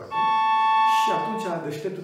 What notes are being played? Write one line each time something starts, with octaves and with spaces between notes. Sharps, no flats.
A5 C#6